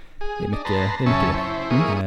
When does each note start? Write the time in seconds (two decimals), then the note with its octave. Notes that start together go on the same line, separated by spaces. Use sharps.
0.21 G#4
0.53 D4 D#5
0.65 B4 A5 A#5 C6
1.06 F#2 C#3 C#4 E5 A5 C#6
1.33 E4 C5
1.70 A#3 E4 G#4 C#6 D#6